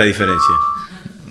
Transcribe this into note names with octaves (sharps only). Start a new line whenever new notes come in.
E6
C#6
D6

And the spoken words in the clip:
la diferencia?